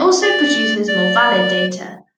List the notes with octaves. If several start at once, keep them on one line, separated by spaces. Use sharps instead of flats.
D5
D5